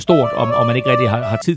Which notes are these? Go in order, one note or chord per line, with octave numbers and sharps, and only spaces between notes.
E5
D5
C#5
D5
D5
E5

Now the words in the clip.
stort, og, og man ikke rigtig har, har tid